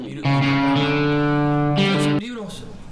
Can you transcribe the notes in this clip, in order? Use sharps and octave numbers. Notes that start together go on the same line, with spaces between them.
C#3
C#3
D3
G3
D3